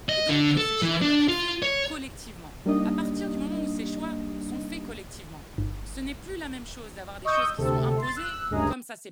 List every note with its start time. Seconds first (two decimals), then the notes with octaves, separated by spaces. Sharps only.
0.09 D#5
0.29 D3
0.57 A4
0.82 E3
1.02 D4
1.28 F4
1.63 C#5
2.66 G3 A#3 D4 D#4 D#5
5.58 G1
7.25 D#5 C#6 D#6 E6 G6
7.58 D2 C3 A4
7.98 C6 A6
8.16 E6 F#6
8.51 D2 G2 C#3 G#3 G#4 A#5